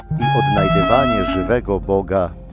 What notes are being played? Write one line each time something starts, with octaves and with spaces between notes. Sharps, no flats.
D#3
C#3 G#5
D#3 E5
E3
C#4
B3
C#4